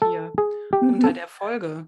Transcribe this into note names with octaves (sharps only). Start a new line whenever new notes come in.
A4
G#4
G4
A4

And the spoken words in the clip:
hier mhm. unter der Folge.